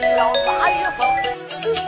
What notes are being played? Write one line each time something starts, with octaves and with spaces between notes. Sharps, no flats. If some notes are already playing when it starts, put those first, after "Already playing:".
E5
A#5
C#5
G#5
G#5
G#6
G5
B6